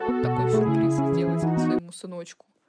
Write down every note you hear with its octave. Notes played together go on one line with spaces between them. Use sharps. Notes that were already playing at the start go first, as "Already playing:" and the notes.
Already playing: F#4 A4
B3
B2
B2
A3 E4 G#4
C#3
C#3
C#4
E3
E3
E3 D#4 F#4
B3